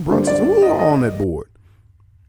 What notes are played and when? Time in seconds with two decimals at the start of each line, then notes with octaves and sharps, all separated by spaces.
0.10 G2 D3 G3 A#3 C5
0.27 D5
0.62 D#5
0.79 D#5